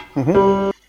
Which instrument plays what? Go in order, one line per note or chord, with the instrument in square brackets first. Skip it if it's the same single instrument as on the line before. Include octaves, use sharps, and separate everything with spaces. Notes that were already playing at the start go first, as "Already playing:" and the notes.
[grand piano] G3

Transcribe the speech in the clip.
Mhm.